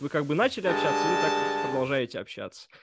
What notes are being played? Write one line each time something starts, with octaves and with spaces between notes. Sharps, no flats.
G2 D3 G#3 A5